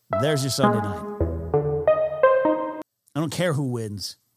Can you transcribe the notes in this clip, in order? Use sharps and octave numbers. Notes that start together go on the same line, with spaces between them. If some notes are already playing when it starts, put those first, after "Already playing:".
E5
G#3
E2
D3
D#5
C5
D#4